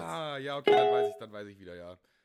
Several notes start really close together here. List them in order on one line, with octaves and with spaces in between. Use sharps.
G#4 F#5 E5